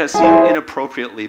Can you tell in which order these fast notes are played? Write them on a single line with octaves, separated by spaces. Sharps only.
G#4 E4 C5